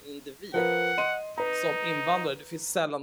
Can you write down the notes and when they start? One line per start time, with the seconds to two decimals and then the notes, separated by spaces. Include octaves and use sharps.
0.54 F3 A#4 B4 F#5
0.98 D#5 C6 D#7
1.38 D#4 B4 A#5